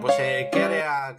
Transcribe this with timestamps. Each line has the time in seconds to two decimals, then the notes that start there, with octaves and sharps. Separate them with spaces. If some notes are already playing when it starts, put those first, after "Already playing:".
Already playing: G#3
0.08 C#5 F5
0.53 G3 C#4 F4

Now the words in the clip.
pues eh, ¿qué área